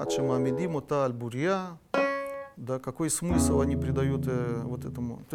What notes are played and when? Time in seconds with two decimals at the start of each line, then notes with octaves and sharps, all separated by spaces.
0.05 E2
1.94 C#4
3.30 E2 C#3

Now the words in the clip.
עד שמעמידים אותה על בוריה. Да, какой смысл они придают э, вот этому. То